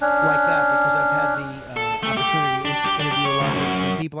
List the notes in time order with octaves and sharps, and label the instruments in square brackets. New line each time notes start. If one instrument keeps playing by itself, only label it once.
[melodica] C#4 D4
[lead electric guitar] A4
A3
G4
D4
G4
D4
G4
C#5
D2
F#2